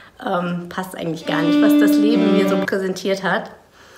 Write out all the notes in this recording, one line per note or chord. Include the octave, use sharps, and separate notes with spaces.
D4
F#3 G3